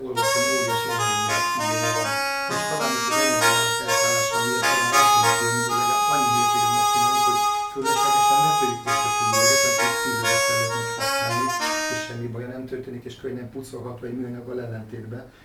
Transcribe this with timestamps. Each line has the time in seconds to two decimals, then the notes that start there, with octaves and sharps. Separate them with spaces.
0.17 A#4
0.23 C#5
0.68 A#4
0.89 F4
0.99 G#4
1.28 G#3 C#4 F4
1.59 D#4
1.82 F4
1.94 D#4
2.05 C#4
2.49 C#3 F3 G#3
2.80 A#3
3.10 D#4
3.41 C#4 F4 A#4
3.87 F4 A#4 C#5
4.32 A#4
4.62 G#3 C#4 F4
4.92 C#4 F4 G#4
5.23 C#4 F4 A#4
5.69 G#4
7.84 A#4
7.96 G#4
8.87 C#4 F4 G#4
9.33 C#5
9.78 C#4 F4 A#4
10.24 F4 A#4 C#5
10.69 A#4
11.00 C#4
11.29 F4
11.48 F4
11.60 A#3 D#4